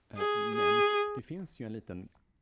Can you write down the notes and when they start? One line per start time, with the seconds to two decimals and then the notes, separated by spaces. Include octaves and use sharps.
0.17 G#4
0.55 G#4